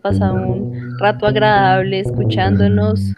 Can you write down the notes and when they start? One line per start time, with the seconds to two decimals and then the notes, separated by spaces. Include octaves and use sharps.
0.10 G2
0.30 B2
0.49 B2
1.27 C3
1.56 C3
2.05 B2
2.18 B2
2.25 A2
2.45 G2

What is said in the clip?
pasado un rato agradable escuchándonos,